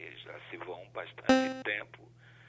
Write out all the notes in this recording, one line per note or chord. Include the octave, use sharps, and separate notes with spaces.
C4